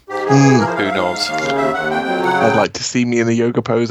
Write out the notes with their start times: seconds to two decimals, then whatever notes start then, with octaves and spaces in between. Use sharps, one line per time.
0.09 G#2 G4
0.26 E3 G#4
0.42 E3
0.59 F3 A#4
0.67 C5
0.75 G#2 F5
0.84 E5
0.91 G#2 F5
1.07 G#2
1.25 D#2
1.41 C#3
1.57 D#2 E5
1.74 D#2 F#5
1.91 F2 G5
2.07 F#3
2.23 C#3 F#5
2.40 G5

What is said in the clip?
Mm. Who knows? I'd like to see me in a yoga pose.